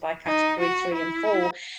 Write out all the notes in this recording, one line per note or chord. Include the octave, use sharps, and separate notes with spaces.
D#4
F#4
E4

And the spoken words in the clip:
by category three and four.